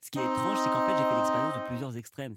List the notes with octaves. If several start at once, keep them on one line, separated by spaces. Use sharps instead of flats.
C4 D#4 D#5